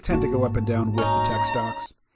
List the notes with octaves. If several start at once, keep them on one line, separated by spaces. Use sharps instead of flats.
A1 G#2 A#3 F#4 A5
C#4 D#4 A#5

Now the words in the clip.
tend to go up and down with the tech stocks.